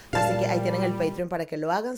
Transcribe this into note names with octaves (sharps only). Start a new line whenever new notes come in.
A#2 G3 F5 A5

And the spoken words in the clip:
Así que ahí tienen el Patreon para que lo hagan.